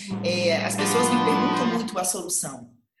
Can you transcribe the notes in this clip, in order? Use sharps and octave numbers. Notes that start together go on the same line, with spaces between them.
A2 G3
F3 B3 D4